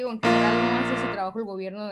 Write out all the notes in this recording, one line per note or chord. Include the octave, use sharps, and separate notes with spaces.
A#1 A#3 F4